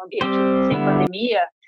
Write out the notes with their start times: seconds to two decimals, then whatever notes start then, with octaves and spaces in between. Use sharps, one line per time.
0.21 G3 C4 G4 C5
0.71 D3 G3 B3 E4